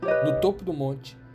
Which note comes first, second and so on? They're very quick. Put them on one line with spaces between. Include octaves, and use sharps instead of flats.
G4 C#5 D#5 B4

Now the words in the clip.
no topo do monte.